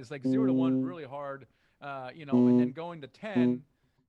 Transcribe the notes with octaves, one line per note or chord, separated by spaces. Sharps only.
C3
B2
B2